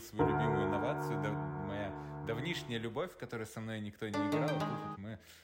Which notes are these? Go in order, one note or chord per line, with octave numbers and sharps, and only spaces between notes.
D2 A#4
D4
D#3
G5
G#3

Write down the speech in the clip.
свою любимую инновацию, да, моя давнишняя любовь, в которой со мной никто не играл, а тут вот мы